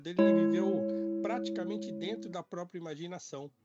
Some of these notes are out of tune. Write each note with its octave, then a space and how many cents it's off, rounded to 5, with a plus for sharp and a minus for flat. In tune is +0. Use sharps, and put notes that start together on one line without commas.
G#3 +0 E4 +20 C#5 -15